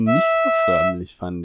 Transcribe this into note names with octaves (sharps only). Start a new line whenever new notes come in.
E5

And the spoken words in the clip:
nicht so förmlich, fand